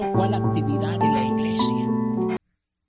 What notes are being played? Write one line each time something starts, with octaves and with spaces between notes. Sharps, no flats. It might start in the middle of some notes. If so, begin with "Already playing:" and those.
Already playing: G3 G5
A2
A2
G3
A3 A5
A3
B2 B5
A3
F#3